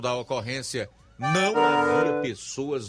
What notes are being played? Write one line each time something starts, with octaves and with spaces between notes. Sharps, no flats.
D5 G5
D3 B3 A#4 A#5
B4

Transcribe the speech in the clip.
da ocorrência, não havia pessoas